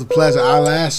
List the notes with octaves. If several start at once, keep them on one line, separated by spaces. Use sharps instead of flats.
B4
B4
F#5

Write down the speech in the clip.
a pleasure. Our last